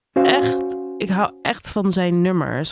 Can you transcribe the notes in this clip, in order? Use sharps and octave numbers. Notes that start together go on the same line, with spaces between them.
C#4 F#4 C5 F5